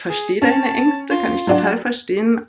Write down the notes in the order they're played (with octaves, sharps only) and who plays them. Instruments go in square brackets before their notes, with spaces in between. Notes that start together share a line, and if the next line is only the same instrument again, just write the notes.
[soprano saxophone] G#4
[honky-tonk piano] C#4 [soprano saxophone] A5
[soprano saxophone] F4
[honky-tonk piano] F#3 D4 F#4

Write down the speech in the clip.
verstehe deine Ängste, kann ich total verstehen,